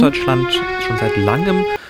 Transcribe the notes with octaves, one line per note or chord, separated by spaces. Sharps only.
F4
F#4
G#4
G#4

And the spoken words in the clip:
Norddeutschland schon seit langem